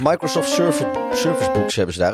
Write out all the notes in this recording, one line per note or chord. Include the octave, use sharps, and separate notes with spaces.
C4 C5
C#4 C#5
D4 D5
D4 D5
C4 C5
A#3 A#4
B3 B4
C4 C5
C4 C5
G#3 G#4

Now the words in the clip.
Microsoft Surface, Surface Books hebben ze daar.